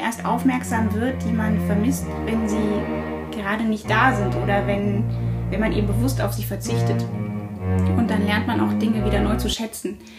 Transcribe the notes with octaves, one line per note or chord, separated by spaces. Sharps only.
F2 F3
F#2 F#3
F2 F3
D#2 D#3
B1 B2
A#1 A#2
A#1 A#2
G#2
F#2
F#2
G#2
B1 B2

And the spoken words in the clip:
erst aufmerksam wird, die man vermisst, wenn sie gerade nicht da sind oder wenn, wenn man eben bewusst auf sie verzichtet. Und dann lernt man auch Dinge wieder neu zu schätzen.